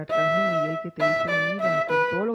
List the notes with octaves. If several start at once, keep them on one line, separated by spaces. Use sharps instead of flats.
E5
E5
D5
E5
B4